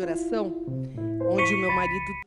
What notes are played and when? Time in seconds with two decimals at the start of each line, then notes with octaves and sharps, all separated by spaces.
0.03 E4 F4
0.67 C3
0.95 A2 E4
1.20 C5
1.38 C#6 B6 C#7 D#7
1.69 C#2 B5 A6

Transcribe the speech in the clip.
oração, onde o meu marido